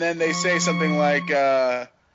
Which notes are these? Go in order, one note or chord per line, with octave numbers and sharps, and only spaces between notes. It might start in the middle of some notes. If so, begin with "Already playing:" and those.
F3 C#6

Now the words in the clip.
then they say something like, uh,